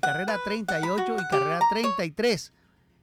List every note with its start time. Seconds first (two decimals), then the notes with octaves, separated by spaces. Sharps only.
0.03 F#5
0.28 B4
0.68 F#5
0.83 B5
0.98 F#4
1.18 F#5
1.32 G4
1.61 A#5
1.84 C#5